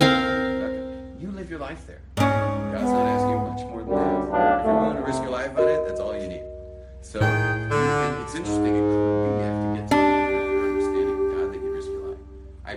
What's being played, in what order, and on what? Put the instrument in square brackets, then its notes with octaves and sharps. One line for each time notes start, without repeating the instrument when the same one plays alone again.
[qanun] C4 A#4 F5
[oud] G#2 C#4
[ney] B3
[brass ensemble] F#2 A#2 D3 G3
B1 A2 D4 F5
F#1 C2 A3
C3
[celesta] F#4 A#4 D#5
[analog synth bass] A2 [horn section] D#3 G#4 G5
[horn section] D3
[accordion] G#2
[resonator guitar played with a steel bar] D4 [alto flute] G4